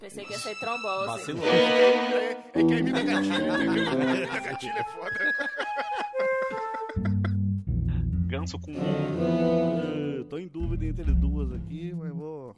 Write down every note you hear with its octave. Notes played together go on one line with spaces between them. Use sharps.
E6
A#3 B3 D#4 B4
E2
G#1
G2
D#2
A1
C3
G5
G#5
A4
G#6
G#5
C5
A4
G2 G3 A#3
A#1 E2 D#3 F3
F2
F2 D3 D#3 F#3
F2 E3 F3 B3
D3
D#1 E2
C2 F3
E3 F3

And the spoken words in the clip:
Pensei que ia ser trombose. Vacilou. É que aí me, aí- é que aí me dá gatilho, entendeu? me dá gatilho é foda. Ganso com U. Ah, tô em dúvida entre duas aqui, mas vou.